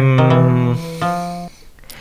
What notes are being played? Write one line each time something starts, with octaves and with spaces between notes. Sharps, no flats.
D#3
E3
F3